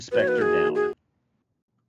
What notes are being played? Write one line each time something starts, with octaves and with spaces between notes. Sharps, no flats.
E3 A#3 D#4 F#4 B4
C#5
B4
A#4
G#4
G#4